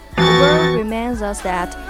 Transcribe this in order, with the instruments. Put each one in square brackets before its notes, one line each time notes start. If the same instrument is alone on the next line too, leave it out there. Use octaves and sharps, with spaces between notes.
[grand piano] F2 [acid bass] E3 [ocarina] F#4 [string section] C#6 A6 A#6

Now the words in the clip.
The world reminds us that